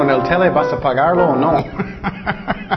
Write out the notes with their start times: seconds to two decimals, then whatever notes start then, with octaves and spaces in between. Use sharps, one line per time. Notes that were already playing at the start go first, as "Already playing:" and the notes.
Already playing: G3 C4 F4
0.59 B4
1.15 G3 A#3 C#4 E4 G4 A#4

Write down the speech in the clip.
en el tele, ¿vas a pagarlo o no?